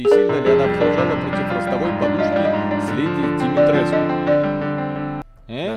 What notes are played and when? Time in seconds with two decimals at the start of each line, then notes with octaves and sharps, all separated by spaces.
0.05 G#4
0.11 D4 A#4
0.29 C3
0.46 F2 G#4
0.64 G3
0.81 D4 A#4
0.98 C3
1.16 F2
1.33 G3
1.50 F4
1.67 G3
1.85 G#2
2.02 D4
2.19 F4 D#5
2.32 G3 D5
2.45 D#5
2.53 G#2
2.71 D4
2.88 D3
3.06 F3
3.23 D3
3.40 C4
3.57 D3 D5
3.74 F3
3.92 D3 D#5
4.09 C4
4.26 D3 D5
4.43 G3
4.61 D3
4.78 C4
4.96 D3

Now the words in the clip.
И сильно ли она возражала против ростовой подушки с леди Димитреску? Э?